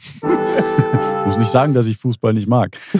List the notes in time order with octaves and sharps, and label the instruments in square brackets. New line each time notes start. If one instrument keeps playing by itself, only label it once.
[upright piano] E3 G3 B3 D4 [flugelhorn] A4
[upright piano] C#3 G3 D4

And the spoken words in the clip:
ich muss nicht sagen, dass ich Fußball nicht mag.